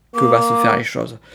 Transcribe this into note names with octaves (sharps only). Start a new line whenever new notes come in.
A#3 D6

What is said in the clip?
que va se faire les choses.